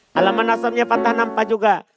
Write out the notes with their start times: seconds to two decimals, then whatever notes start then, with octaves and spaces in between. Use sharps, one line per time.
0.15 A#3 C#4 F4 A#4 C#5
0.94 A3 C#4 F#4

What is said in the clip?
Alamat nasabnya fathah nampak juga.